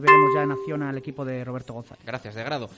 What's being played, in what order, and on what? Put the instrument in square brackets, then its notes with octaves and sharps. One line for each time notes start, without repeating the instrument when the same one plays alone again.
[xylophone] G4 C6 A6 C7 E7